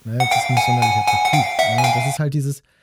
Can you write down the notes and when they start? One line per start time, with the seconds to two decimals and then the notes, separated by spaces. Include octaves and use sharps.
0.20 F#5
0.31 F5 G5
0.57 F#5 G#5
0.82 F#5 G#5
1.08 F#5 G#5
1.25 F#5
1.33 F5 G5
1.59 E5 F#5
1.78 G#5
1.84 F5 G5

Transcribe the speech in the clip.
Ne, es ist nicht sonderlich attraktiv. Ne? Und das ist halt dieses,